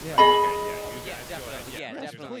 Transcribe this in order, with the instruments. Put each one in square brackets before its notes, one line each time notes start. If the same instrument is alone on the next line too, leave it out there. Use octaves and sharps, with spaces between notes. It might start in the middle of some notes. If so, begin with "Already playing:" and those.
[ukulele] G#4 D#5 B5